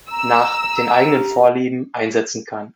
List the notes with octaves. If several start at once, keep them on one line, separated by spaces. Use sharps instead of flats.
A#5 E6
G4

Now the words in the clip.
nach den eigenen Vorlieben einsetzen kann.